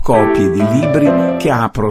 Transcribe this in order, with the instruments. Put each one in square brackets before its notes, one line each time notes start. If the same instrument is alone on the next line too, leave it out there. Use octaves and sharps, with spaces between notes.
[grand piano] A3 E4 G4
[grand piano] A2 [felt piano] E5
[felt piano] D5
[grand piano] F3 C4 [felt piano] E5
[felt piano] D5